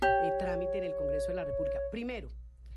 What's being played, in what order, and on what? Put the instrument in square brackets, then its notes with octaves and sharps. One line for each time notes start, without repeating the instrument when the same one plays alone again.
[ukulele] G4 [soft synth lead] C#5